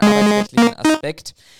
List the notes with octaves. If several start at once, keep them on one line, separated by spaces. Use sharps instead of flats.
G#3
A#3
D#4